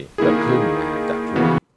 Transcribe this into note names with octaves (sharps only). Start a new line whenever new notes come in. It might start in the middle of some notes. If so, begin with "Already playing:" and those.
D#3 A#3 E4 G#4
C#3 E3 B3 F#4